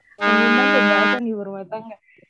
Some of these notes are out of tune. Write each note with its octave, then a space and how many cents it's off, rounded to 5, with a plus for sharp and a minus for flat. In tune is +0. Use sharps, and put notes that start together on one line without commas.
G#3 -30 D#4 -25